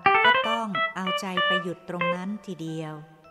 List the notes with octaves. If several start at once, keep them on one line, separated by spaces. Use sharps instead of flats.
G4
A4
B4
C5
D5
E5
D5
D5
C5